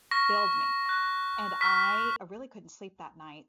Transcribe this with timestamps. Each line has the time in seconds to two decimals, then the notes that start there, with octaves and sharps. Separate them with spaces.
0.11 C#6 F6 A#6
0.86 C#6 F#6
1.61 C#6 F6 B6